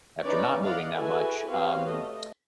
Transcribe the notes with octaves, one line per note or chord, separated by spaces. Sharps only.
E3 C#4 D#4 B4 C#5 D5
E4 D5 D#5 F5 F#5
E4 F#4 G#4 A4 B4 G#5
C4 F#4 G4 B4 C#5 F5
A3 D#5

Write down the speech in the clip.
after not moving that much, um,